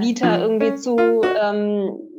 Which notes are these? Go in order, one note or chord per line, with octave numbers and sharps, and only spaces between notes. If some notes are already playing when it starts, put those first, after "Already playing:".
F3
C#4
F4
F#4